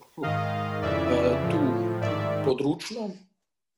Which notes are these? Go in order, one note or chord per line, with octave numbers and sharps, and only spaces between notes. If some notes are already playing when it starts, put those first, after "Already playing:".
G#2 D#3 D#5 F5
F2 C#3 E3 D5 E5
A2 F3
G#2 D#3 D5 E5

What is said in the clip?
uh, tu područno,